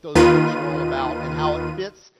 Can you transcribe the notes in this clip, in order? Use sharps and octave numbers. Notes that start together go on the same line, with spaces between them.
D#2 D#3 F4 B4 D#7